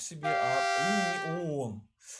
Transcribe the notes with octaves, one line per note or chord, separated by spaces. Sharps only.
G4 F5